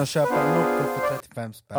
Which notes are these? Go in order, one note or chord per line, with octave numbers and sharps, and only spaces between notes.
B4
B3 D4 F4 G#4 C5
D5